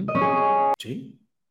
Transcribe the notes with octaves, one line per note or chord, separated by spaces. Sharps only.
D#5
C#4
G#4